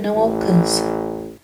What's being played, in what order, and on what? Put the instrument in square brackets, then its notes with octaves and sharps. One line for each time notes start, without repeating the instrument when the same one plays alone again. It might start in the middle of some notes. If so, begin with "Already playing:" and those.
[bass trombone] A1